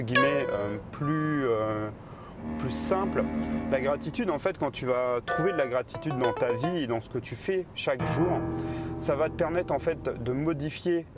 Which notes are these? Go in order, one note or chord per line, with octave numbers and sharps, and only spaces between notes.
B4 C#5
D6
D#2 C#4
B4 C5 F5 D6 F#6 A6
E4
F#4
B4
A4
B4
F4
E1 D#2 G#4 D#7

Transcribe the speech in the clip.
guillemets plus plus simple. La gratitude, en fait, quand tu vas trouver de la gratitude dans ta vie et dans ce que tu fais chaque jour, ça va te permettre en fait de modifier